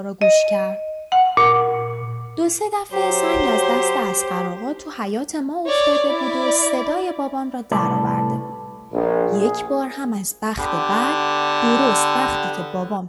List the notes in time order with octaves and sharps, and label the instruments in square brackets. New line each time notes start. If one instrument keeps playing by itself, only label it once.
[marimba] D#5
F#5
A#2
[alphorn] F#3 [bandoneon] G4 [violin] C5
[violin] C#5 D5
E4 D5
[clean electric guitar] C2 A2 G3 A4 B4 D5
[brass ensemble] A#1
G#4
[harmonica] D3 [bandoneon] B3 G4